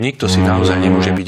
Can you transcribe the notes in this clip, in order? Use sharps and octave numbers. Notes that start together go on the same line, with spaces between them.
F#2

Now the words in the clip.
nikto si naozaj nemôže byť